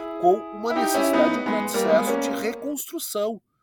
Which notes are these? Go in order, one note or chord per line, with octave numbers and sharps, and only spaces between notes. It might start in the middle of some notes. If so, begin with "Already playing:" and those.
Already playing: E4 G#4
E4
D#4 G4
C#4 E4
B3 D#4
G#3 B3
G3 A#3
G#3 B3
A#3 C#4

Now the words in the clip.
com uma necessidade de um processo de reconstrução.